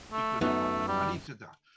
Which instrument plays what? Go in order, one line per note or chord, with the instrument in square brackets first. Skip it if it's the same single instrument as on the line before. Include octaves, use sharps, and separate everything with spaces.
[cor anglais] A3
[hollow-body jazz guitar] F#2 B3 D#4 [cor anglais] A3
[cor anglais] G3